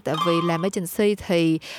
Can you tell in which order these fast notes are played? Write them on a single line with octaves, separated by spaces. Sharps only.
D#6 C6 D6